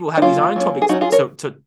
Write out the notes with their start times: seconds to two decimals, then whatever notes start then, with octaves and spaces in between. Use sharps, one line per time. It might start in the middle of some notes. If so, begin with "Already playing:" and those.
0.17 D#4
0.22 F#3 A#3 C#4 F4
0.56 F#3 A#3 C#4
0.82 G#4
0.89 F#3 A#3 C#4 D#4 F#4
1.01 F4 G#4
1.12 A#4 C#5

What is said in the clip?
will have his own topic to, to,